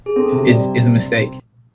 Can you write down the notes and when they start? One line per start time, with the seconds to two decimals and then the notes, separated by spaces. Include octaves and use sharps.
0.06 G#4
0.16 C4 A4
0.32 C3
0.49 G3 D5